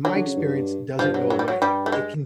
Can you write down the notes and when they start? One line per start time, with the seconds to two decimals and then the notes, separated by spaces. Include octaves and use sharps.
0.04 D3 F#3
0.15 D3
0.26 C#3
0.36 G2
0.99 G2 F3
1.14 F#3
1.30 F#3
1.39 G3
1.48 F#3
1.62 G2 G3
1.86 A3
1.92 G#3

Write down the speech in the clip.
my experience, doesn't go away it can